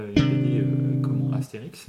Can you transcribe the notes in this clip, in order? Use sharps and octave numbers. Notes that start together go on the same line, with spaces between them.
C3 D#3 D4